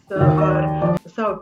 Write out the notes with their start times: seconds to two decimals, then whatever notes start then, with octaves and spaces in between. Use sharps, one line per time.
0.16 D#2 D#3
0.41 D#5
0.49 D5
0.82 F3 D5